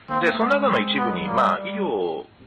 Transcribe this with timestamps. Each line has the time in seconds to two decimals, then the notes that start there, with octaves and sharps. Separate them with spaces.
0.10 A#3 C4
0.20 A#3
0.30 A3
0.39 G#3 B3
0.68 C4
0.98 B3
1.15 F#3
1.26 G3 A#3
1.55 G3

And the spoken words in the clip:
で、その中の一部に、まあ、医療